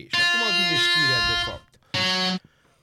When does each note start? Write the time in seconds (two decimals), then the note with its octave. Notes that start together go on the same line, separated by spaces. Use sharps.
0.14 F4
1.95 F#3